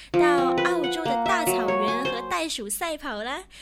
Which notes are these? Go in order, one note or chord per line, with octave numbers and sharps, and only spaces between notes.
F3
C4
B4
F#5
A#3
E5
F#3
C#5
G#5
C5